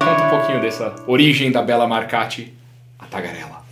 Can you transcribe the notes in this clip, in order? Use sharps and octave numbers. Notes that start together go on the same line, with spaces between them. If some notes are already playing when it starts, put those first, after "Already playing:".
D4 E4 C#5